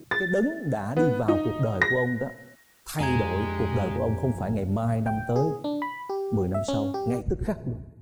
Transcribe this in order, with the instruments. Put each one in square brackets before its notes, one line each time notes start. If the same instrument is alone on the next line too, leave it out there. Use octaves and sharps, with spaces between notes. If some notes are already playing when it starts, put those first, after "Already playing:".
[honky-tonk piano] A6
B3
D#4
A#6
[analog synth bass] F2 [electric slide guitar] G#3 [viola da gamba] D4 G4 [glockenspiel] G#5 A#5 G#6
[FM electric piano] G5
G#4
D4
B5
G4
E5
C#4
G4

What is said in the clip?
cái đấng đã đi vào cuộc đời của ông đó. Thay đổi cuộc đời của ông không phải ngày mai năm tới 10 năm sau, ngay tức khắc luôn.